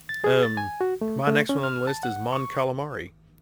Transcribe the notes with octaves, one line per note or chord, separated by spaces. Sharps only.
A6
G#4
A6
G#5
F#4
A3
A3
C#4
F6
A5
F#5
C#6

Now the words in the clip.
Um, my next one on the list is Mon Calamari.